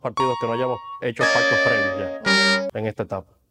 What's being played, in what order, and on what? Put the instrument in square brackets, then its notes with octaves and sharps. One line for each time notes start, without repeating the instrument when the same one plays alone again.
[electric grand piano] A#5 C#6
[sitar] A#3 C#4 [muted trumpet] D5 [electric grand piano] D#5 G#6
[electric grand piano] G3 [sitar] C#4 [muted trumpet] A#4